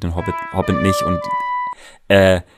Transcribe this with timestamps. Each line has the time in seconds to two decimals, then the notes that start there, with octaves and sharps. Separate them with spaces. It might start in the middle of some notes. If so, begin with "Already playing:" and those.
0.17 E4
0.62 D5
1.22 B5